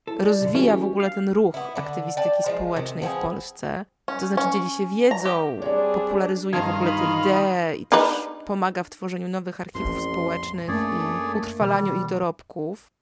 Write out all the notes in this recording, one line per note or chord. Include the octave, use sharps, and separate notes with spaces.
E4 A4
D5
B1 F#2 D3
E3 A3 C#4 F#4 G4 C#5
D4 F5
B3 E4
D3 D4
D5 G5 A5
F3 G#3 F4
C3 D#3
F3 B3 C4 G#4
C#4
C#4
A#5
G4
G3 C4 D4 G#4 C#5 D5
G2 D#3 F4 A5 G#6
D#4 B5
D4 D#4 B4
A1 F2 A#2 C6
F#2 A3 A#3 C#4 D4 G#4 C#5 D5
B2 D#3 E3 G3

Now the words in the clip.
rozwija w ogóle ten ruch aktywistyki społecznej w Polsce. To znaczy dzieli się wiedzą, popularyzuje w ogóle te idee i też pomaga w tworzeniu nowych archiwów społecznych i utrwalaniu ich dorobków.